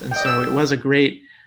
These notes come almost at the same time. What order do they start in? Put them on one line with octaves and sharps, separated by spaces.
G5 D#5 D5 E6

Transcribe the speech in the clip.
And so, it was a great